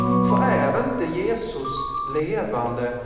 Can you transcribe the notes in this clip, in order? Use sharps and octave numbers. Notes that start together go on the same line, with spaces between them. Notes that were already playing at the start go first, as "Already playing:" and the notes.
Already playing: A#2 F#3 B3 B5 C#6 D6
C#6
B5
D6
C#6
D6